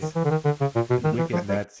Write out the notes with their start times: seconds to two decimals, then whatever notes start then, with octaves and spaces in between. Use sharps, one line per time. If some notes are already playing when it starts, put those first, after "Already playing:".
0.02 D#3
0.16 E3
0.25 D3
0.31 D#3
0.45 D3
0.61 C#3
0.76 A#2
0.90 B2
1.04 D#3
1.18 E3
1.33 F3
1.49 G3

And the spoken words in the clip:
Yes. It's Wicked Nuts.